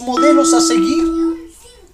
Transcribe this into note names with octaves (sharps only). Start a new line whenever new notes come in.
E4